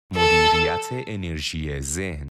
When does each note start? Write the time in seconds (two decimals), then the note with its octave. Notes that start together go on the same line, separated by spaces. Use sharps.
0.16 A4